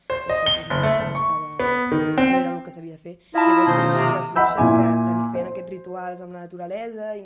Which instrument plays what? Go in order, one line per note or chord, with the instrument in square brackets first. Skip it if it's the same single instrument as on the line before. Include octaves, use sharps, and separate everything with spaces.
[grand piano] C5
D#5
G7
F#1
A3
F#1
C#6
B3
D#3
C4
[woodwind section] E4 [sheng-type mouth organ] F4 D#5 A#5 [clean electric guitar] E5 A5
[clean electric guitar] B2 D#3 A3 [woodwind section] C#4 C5
[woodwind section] C3
[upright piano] D#5 F#5 B5 E6 G6
A#2 E4 G#5 D6
C5